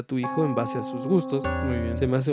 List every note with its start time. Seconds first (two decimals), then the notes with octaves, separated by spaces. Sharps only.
0.23 C4 G#5 C#6
1.44 E2 G3 D4 C#5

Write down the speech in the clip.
a tu hijo en base a sus gustos. Muy bien. Se me hace